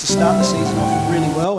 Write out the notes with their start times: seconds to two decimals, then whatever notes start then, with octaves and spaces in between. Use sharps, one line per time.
0.09 G3
0.17 E5
0.26 G3
0.40 G3 C5
0.56 A2
0.66 F#5
0.73 A2 G5
0.89 D#3 F#5
1.05 E2
1.20 D#3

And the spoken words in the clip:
to start the season off really well